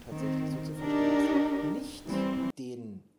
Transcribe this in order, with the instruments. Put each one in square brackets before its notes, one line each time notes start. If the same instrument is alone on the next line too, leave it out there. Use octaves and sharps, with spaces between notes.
[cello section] D#3 C4
D4 D#4 G4 A#4
E3 G3 C4